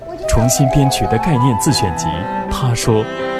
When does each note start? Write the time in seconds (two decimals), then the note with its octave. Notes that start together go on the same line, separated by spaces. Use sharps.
0.23 D#5
0.34 D#5
0.40 E5
0.55 F#5
0.69 G#5
0.83 F#5
1.00 F#5
1.09 G#5
1.19 A5
1.35 B5
1.51 A5
1.67 G#5
1.82 A5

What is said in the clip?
重新编曲的概念自选集，他说，